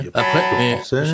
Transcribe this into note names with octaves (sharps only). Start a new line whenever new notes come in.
F#3 G#5 A5 B5